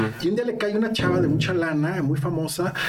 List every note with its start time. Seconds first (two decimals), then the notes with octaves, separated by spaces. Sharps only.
0.98 D#1 A1 B2